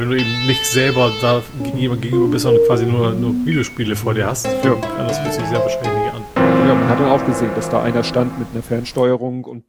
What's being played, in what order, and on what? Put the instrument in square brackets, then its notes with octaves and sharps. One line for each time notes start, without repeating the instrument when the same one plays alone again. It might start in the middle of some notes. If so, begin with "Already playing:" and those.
[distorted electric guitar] A4
[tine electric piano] C#4
C3
F4
D4
A#4
F#4
G#2
F#3
B3
C#7
G#2
A#2
[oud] C4
C5
E4
D3
A4
E3
C5
G#4
[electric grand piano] G#1 F#2 A#2 E3 C4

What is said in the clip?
Wenn du eben nicht selber da jemand gegenüber bist, sondern quasi nur, nur Videospiele vor dir hast. Für, ja. Anders fühlt sich sehr wahrscheinlich nicht an. Ja, ja, man hat dann auch gesehen, dass da einer stand mit einer Fernsteuerung und